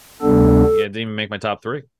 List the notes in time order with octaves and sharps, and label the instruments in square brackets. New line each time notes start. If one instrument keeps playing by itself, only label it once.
[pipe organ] D2 C3 G3 B3 D4 A4